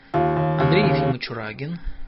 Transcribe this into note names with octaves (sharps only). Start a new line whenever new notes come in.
D#2 F4
D#2
D#2
C#3